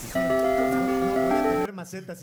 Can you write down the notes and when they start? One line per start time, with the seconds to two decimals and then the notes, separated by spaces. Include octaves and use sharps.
0.15 C4 E5
0.30 G4 E5
0.44 G4 F5
0.58 C4
0.73 C4
0.88 G4
1.02 G4 F5
1.16 C4 E5
1.31 D4 G5
1.44 A4